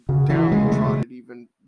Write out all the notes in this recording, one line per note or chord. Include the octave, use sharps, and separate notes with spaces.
C#3 F#4
E3 F#4
C#3 G#3
C#3 A3